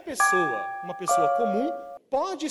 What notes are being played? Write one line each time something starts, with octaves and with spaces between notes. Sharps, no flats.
G5 D6 G#6
C#5 F5 D6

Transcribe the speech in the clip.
pessoa, uma pessoa comum, pode